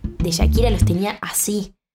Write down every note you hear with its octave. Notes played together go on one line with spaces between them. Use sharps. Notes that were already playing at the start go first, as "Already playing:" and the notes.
F4
E3
D2
G#1
G#2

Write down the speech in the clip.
de Shakira los tenía así.